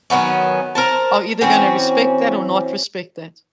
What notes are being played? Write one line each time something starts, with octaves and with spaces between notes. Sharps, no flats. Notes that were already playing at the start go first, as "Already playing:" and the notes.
D#3 F#3 B3 C#4
A#4 C5 A5
E3 C4 C#4 F#4